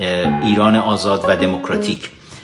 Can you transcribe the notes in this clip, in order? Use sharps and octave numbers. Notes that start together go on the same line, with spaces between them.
D2
E5
C#5
C#4
G#3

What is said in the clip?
ایران آزاد و دموکراتیک.